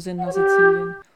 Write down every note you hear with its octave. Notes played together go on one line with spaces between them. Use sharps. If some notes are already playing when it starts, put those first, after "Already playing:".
F#5
C#5
G4